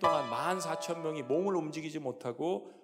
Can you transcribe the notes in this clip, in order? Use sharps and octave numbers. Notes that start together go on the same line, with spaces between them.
D5 E5 G#5 B5 D6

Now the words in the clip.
동안 14,000명이 몸을 움직이지 못하고